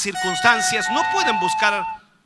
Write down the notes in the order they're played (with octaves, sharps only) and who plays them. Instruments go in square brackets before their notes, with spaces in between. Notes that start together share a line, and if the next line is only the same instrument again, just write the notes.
[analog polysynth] F#5 A#6
[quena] A5